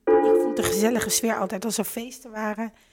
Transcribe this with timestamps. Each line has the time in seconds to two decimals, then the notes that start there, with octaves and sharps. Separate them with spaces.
0.07 D4 F4 A4 C5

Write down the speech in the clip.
ik vond de gezellige sfeer altijd. Als er feesten waren,